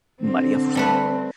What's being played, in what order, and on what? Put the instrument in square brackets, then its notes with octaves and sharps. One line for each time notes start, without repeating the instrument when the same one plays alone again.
[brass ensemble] D3 [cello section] C4
[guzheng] G3 A3 B4